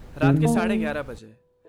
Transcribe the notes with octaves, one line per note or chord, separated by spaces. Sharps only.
C#3
D#3
A#3
A3